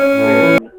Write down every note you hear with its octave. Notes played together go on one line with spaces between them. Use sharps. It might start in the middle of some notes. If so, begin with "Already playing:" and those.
Already playing: C#4
A2
E3